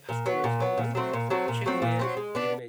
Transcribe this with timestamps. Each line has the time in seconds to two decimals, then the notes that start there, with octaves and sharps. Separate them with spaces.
0.09 A#2
0.26 F#3 B3
0.44 A#2
0.60 F#3 B3
0.78 A#2
0.95 F#3 A3 C4
1.13 A#2
1.30 F#3 A3 C4
1.48 A#2
1.66 F#3 A3 C4
1.82 A#2
1.99 F#3 A3 C4
2.17 G#3
2.35 B3 D4